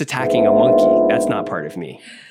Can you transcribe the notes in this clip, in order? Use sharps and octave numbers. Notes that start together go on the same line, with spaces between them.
A#1 G#2 B3 E4 F4